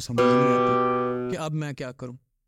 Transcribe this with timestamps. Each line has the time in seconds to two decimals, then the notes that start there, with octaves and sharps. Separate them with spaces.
0.18 B2 G4 B4